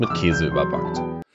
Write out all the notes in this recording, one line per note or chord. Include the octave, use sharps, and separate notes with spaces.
D6
E2 E6
E2 G6
F#3 C6
E2 B5
A5
B3 G5